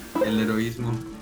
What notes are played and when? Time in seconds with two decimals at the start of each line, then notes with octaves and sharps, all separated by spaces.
0.15 E4
0.21 C5
0.27 A#4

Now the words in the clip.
el heroísmo.